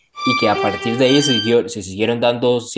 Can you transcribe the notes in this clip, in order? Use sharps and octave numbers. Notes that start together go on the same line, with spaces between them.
D6
G4
G6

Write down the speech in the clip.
y que a partir de ahí se, siguió, se siguieron dando